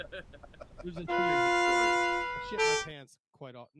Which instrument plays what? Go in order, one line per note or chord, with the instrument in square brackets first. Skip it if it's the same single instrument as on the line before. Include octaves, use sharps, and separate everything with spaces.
[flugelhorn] F4 [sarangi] B4 [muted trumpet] F5
[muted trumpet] G4 [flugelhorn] A4